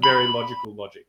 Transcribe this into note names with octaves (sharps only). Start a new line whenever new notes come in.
B5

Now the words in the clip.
very logical logic.